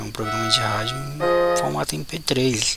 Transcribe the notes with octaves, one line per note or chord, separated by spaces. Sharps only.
E5 F#5
F3 G#4 D#5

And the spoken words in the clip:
Um programa de rádio em formato MP3.